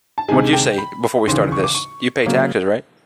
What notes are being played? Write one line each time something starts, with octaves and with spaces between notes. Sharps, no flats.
A5
D2 C3 D#3 G#3 G#5
G5
B5
D#2 C#3 E3 C6
C#6
D6
C#6
C#3 F#3 A#3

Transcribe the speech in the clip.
What did you say before we started this? You pay taxes, right?